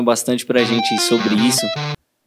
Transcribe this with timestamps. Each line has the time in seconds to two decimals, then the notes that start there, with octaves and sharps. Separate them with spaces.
0.58 B2
0.79 G5
0.98 F4
1.18 G2
1.38 C3
1.58 E5
1.76 D3